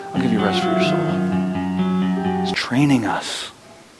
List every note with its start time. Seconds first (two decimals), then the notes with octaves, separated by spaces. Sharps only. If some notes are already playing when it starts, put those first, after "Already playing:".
Already playing: G4
0.16 F#2
0.39 F#3 F#4
0.53 F4
0.62 F#3
0.67 E4
0.81 D#3 F4
1.09 F#2
1.32 F#2
1.55 F#2
1.79 F#3
2.02 F#2
2.16 G4
2.25 F#2 F#4